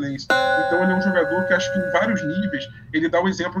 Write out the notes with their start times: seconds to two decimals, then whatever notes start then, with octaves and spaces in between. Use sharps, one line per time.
0.30 C4 C#5 F#6